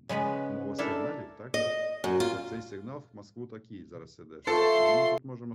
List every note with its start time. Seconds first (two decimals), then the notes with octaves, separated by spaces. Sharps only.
0.09 C#3 G#3 B3 B4
0.78 D4 E4 A4 A#4
1.54 D#5
2.04 F#2
2.20 F4
4.47 F3 A3 A4 A5 C6